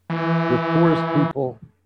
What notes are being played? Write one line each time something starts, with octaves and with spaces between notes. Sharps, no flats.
E3